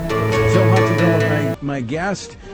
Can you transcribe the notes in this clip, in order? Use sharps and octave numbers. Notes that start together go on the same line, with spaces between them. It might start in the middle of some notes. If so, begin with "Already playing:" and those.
Already playing: E3
A2 D5
A2 C#5
A2 C#5
A2 D5
E3
E3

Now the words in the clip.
Phil Hotsenpiller, my, my guest,